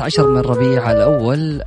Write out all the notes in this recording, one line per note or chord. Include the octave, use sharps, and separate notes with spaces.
G#4
B4
D5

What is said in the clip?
عشر من ربيع الأول